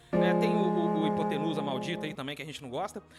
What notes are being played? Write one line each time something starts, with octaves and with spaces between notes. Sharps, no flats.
F3 G#3 D5